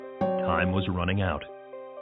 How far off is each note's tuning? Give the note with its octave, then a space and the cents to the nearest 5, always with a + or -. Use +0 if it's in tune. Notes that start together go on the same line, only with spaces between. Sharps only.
F#3 +5 C#5 +0 G5 -20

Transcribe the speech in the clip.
Time was running out.